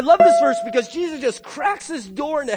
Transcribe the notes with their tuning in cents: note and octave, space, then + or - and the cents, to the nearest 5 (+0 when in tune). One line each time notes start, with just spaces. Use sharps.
E5 +45